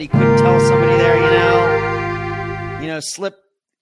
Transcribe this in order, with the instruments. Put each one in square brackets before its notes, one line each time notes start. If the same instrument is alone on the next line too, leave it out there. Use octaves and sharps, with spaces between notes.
[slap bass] G#1 [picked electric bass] C#3 G#3 A#3 [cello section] F4 G4 [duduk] A#4